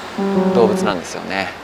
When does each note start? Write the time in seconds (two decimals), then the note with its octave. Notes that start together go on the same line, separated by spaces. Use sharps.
0.18 G3
0.35 F#3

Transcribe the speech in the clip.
動物なんですよね。